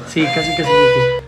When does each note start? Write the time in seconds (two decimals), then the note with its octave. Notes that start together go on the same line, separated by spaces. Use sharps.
0.24 F5
0.66 B4